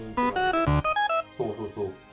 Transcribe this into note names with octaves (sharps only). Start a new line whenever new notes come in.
B3
F#4
E4
D2
D#5
G#5
E5